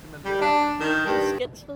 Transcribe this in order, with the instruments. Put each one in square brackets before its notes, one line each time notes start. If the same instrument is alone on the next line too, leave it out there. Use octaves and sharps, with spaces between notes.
[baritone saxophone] G3
D4
D#3
G2